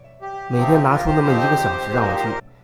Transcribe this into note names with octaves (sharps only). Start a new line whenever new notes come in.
G4
C3 F3 C4 D#4
F4 A#4
G4 C5
F2 F3 C4 D#4 G4 C5
A#2 F3 A#3 D#4 G4 C5
A#4 D#5
G4 C5
A#4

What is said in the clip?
每天拿出那么一个小时让我去